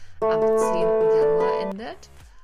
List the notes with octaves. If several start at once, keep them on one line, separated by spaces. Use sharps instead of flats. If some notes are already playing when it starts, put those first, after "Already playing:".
A3
A3
B4
A3
A3
D5
B4